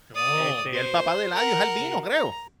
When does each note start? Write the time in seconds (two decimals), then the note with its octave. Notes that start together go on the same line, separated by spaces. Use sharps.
0.15 D5 D#6
0.74 C5
1.34 A#4 F#5
2.15 A#5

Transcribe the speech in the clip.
No, este, y el papá de Eladio es albino, sí. creo.